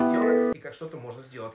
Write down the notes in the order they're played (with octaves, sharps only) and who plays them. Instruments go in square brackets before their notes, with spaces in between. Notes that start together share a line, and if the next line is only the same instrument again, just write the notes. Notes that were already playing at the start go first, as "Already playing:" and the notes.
Already playing: [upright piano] B3 E4 G4
[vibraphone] A#4
A4 B4